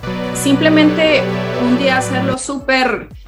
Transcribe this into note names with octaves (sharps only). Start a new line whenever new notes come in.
B2 F#3 B4 D5
G4
A4
B4
B2 F#3 A4 C#5
B4 D5
C#5 E5
B4 D5
A2 F#3